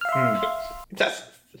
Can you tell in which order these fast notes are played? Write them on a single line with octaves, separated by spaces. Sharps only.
F6 F5 E5 C6